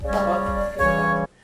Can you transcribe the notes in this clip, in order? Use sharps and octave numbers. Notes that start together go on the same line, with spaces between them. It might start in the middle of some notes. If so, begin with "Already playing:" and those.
C#3 G3 C#4 D5
C#3 E3 G3 C#5